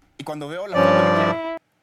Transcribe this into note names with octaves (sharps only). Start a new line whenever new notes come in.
G2 F3 C#4 D5
E4